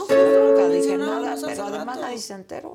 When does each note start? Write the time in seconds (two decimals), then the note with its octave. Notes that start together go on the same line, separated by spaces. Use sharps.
0.09 C#4 A4 C#5